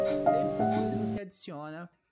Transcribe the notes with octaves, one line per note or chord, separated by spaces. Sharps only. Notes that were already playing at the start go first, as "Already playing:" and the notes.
Already playing: G3 C#5 D#5
D3
D3 D#5 F5
G3
A2 E5 F#5
G3
A2